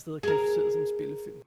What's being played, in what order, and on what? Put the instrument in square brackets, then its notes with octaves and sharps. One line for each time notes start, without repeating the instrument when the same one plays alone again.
[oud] G#4 A#4